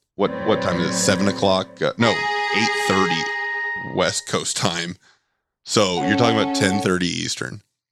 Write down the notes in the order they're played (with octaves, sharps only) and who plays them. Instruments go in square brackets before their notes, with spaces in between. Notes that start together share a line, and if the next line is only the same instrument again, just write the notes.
[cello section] A2 F#3 C4 B4 C#5 D5
[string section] G#4 [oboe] A#5
[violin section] C#4 A4 [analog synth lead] F#5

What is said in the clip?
what what time is it? Seven o'clock? Uh, no, eight thirty West Coast time. So you're talking about ten thirty Eastern.